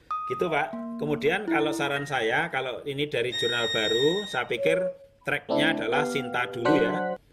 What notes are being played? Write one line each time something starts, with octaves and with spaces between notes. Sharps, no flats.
D#6
E5
A#3
E4
A#6
A#6
C#5
A3 C4 D4 E4
B3 G4 F5
F#3 D4 C5 F#5 F#6 B6